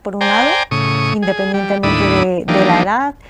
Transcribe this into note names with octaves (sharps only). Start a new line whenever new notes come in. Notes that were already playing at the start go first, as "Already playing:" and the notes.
C5 D5 G5 G#5 A#5
A2 C#3 C#6 D#6
G#4
G3
D#2 A2 D4 E4 B5 D#6
E3 F3 G3 A#3 D4 D#4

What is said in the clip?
por un lado, independientemente de, la edad,